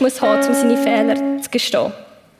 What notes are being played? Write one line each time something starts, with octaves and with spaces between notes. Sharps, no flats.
C#4 A#6